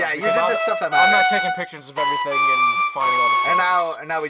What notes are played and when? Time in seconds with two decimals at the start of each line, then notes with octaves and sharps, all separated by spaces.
0.23 E5
0.93 F#5
1.98 B5
2.33 D6
3.02 C#6